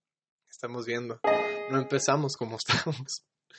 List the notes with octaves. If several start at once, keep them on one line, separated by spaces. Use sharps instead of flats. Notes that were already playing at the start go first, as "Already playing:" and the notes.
G#4 D#5